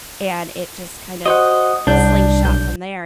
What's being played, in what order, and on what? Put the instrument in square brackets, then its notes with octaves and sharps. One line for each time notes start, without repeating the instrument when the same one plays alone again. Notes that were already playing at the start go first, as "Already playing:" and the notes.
[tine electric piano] F#4 C5 F#5 [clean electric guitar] D#5
[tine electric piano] C2 G6 [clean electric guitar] D4
[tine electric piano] B1 G6